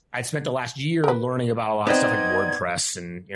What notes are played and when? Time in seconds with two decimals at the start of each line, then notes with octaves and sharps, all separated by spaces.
1.04 A#4 B4
1.87 B3 C4 D#4 D5 D#5 G#6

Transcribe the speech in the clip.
I'd spent the last year learning about a lot of stuff like WordPress and, you